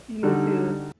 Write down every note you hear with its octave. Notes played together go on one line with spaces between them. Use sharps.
D3 G3 D#4 F#4 A4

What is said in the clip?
financeira